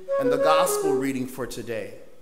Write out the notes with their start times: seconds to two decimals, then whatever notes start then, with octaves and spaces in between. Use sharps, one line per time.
0.08 C#5
0.23 B4
0.38 C#5
0.67 G#4
0.82 G4